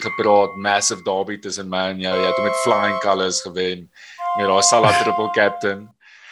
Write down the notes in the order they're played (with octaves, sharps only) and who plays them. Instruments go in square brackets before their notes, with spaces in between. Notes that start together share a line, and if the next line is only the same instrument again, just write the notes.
[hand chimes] C#6 C7
[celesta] C5 [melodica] E5 C6 C#6
[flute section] F5 C6